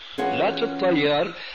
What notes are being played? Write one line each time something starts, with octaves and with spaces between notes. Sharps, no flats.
E3 B3 C#4 F4 F#4 G#4